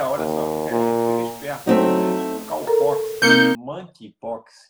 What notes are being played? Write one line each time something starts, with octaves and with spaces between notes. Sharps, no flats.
D#2
A#2
F#3 A3 C4 D#4
A4 A#4 A#5
C3 A#3 C4 D#4 G6 C#7